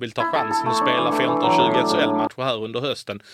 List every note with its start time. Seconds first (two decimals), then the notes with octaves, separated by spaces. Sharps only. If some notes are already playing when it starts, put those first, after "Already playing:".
0.20 E4
0.35 A4
0.51 A4
0.66 A3
0.81 D4
0.97 E3
1.12 A3
1.28 E3
1.43 F#3
1.59 A2
1.74 D4
1.90 A2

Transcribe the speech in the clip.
vill ta chansen att spela 15-20 SHL-matcher här under hösten.